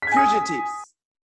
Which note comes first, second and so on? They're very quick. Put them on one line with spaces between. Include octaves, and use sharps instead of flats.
B6 G#6 G#5 D#6